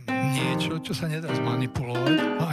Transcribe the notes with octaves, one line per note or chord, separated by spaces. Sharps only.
C4
F2 C3 D#3
C3 D#3 G3
F4
D#4
B2 G#3 D4